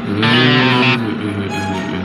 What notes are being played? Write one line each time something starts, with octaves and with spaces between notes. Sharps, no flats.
D3
D#3
D3
C3
B2
C3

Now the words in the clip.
Hmm, hmm, hmm, hmm.